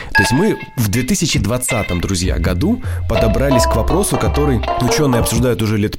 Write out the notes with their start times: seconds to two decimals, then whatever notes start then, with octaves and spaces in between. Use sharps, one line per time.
0.15 A5 G#6
3.15 E5
3.51 E4
3.71 F4
3.90 F#4
4.14 G4
4.34 G4
4.68 F4
4.88 A#3
5.13 D4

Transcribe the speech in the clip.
То есть мы в 2020, друзья, году подобрались к вопросу, который ученые обсуждают уже лет